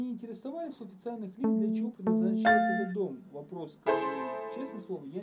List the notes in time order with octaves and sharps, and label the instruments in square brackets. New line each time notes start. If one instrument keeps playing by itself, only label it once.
[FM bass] A3
A3
[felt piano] F5 A6
[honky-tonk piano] E4 G#4 A4 C5 C6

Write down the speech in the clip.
не интересовались официальных лиц, для чего предназначается этот дом? Вопрос ко мне на Честное слово, я